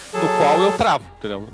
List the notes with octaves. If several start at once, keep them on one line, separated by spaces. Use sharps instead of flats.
F#3 G#4 A4 A5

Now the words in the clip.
no qual eu travo, entendeu?